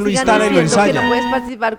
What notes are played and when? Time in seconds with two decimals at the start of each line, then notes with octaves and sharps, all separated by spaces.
0.22 F#3 C#4
0.67 D3 G#3
0.96 B3 A#5